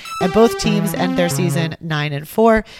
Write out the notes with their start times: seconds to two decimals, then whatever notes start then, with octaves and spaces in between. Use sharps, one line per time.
0.05 E6
0.21 G4
0.64 E3
0.96 C4
1.30 C#3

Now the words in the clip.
and both teams end their season 9 and 4.